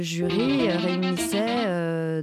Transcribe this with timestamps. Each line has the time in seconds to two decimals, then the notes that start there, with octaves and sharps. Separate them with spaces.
0.22 G4
0.29 F3 F4
0.39 E3
0.44 D3 G4
0.59 E3 E4
0.69 G3
0.78 A3
0.88 C4
1.03 C4
1.18 A#3 E4
1.32 A#3
1.47 G3
1.57 C4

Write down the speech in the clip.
jury euh, réunissait euh,